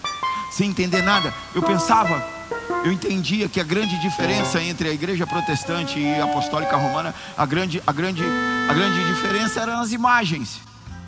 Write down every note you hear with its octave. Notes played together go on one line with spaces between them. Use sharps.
D6
C6
E5
C#6
E4
E5
A#4
F4
G#5
C3 C4 B5
C#5 F5
G#5
C#4
D4 F#5
C#5 G5
B3 A4